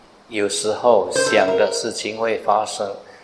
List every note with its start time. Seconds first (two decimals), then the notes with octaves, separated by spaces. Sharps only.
1.16 C5
1.26 A4
1.37 E4
1.48 A#4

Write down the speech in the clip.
有时候想的事情会发生，